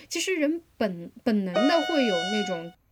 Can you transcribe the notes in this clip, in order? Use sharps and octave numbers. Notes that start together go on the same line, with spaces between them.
D#5 F#5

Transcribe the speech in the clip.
其实人本本能的会有那种